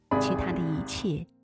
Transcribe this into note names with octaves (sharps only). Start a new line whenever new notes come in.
G#1 C3 G#4 D5 B5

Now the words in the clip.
其他的一切